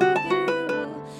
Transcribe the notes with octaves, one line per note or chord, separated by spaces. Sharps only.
F#4
A5
F#4
B4
B4